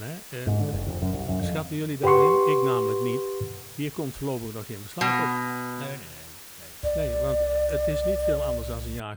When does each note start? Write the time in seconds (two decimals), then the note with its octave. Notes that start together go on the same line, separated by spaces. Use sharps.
0.47 G#2
0.60 D3
0.73 F#1
0.86 F1
1.02 F#2
1.13 C2
1.28 F#2
1.42 F2
2.04 G4 B4 F#5 C6 C#6
5.01 B2
6.83 C2 D5